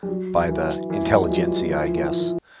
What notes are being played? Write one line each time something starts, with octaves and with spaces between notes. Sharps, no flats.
G3
F#3
E3
E3
G#3
G3
F#3
F3
E3
F3
E3
F3
E3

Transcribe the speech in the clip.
by the intelligentsia, I guess.